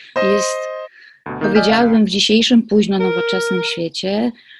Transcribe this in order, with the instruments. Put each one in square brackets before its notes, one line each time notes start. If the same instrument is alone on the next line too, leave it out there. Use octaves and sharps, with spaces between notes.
[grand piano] C5 D#5 C6
[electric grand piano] D2 B2
D#3 A#3 G6
D5 D#5 G#5 F6 G6 B6
C#2 F5
[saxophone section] A#4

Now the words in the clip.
jest, powiedziałabym, w dzisiejszym późno nowoczesnym świecie